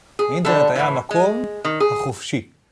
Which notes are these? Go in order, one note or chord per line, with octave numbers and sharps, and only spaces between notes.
G#4
D3 G3 A4
A2 E3
G#3
D#3
G#4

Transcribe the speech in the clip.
האינטרנט היה המקום החופשי,